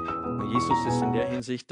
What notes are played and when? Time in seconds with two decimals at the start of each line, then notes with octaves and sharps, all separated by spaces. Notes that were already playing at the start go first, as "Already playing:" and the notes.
Already playing: E2 D#6
0.08 E6
0.24 B2 G#3 B3 D#6
0.39 C#6
0.55 E2 C#6
0.71 A#5
0.86 B2 G#3 B3 G#5
1.02 F#5
1.17 C#5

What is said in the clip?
Und Jesus ist in der Hinsicht